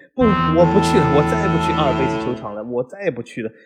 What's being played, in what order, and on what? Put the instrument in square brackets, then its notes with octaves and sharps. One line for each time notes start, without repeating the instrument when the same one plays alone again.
[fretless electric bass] E2 [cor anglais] C4
[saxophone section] D2 A2 [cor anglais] A4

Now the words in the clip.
不，我不去了，我再也不去阿尔卑斯球场了，我再也不去了。